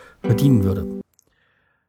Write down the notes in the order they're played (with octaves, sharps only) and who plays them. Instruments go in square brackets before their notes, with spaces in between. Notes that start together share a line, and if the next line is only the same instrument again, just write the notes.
[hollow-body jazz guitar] G3 B3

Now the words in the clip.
verdienen würde.